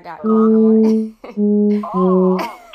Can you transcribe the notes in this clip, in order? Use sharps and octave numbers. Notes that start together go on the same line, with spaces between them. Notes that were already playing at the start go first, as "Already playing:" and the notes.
A3
G#3
F#3